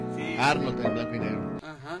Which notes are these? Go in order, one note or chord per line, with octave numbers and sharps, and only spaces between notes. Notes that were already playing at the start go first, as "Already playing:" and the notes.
Already playing: B1 B2 F#3 A3 A4
B1
B2 F#3 A3
D#2 D#5
C#3 F#3 A3